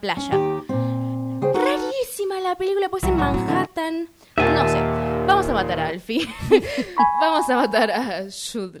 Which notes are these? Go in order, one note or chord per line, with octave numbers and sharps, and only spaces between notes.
C#4
D#2 D#3 G4 G5
A#2 C4
C#3 G#4 C5 G5
D#4 F#4 A4 A#4
C2 E3 F#3
A2 F#3 F#4
F#3 C4
D3 E3 G#3
D#2 A#2 G4 A#4 E5 F#5 G#5 A5
G#5 B5 C#6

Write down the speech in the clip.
playa. Rarísima la película, pues en Manhattan. No sé. Vamos a matar a Alfie. Vamos a matar a Jude